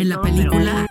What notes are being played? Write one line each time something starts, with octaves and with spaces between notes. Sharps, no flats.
D2
E3
G#3